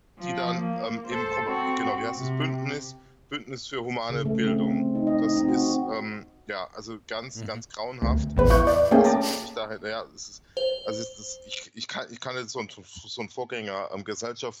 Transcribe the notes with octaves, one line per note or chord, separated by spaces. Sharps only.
F3
A#3
A4 C5
C4 F#4
C3
C#3
A3
C4
C4
D#4
D#5
D#4
C4
F#4
D2
A1 E2 B4
E4 C#6 F#6 G6
D5
A3 A#3 C#4 G#4 G5
A5 A#5 D6
C5